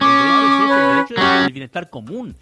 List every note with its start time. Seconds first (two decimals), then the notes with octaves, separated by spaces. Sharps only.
0.01 C#4 D6
0.68 B4 C#5
1.17 F#3 C#4 F#4 G4